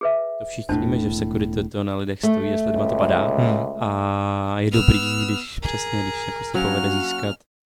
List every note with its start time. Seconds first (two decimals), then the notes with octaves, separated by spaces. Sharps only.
0.01 G#4 B4 E5
0.69 E1 A2 D4 C5 A5
2.23 A3
2.74 C#2
4.72 B3 E6 F6
5.62 G#4 A#4
6.55 F#3 A#3 C#4 F#4 F6